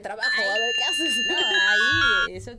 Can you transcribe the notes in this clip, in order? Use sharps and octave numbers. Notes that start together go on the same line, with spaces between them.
A6
F7
F7
F7
G7
G#6
F#6
C#6
F6